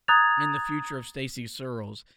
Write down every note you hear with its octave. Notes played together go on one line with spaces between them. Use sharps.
A#5 D#6 F#6 G#6 A6 F7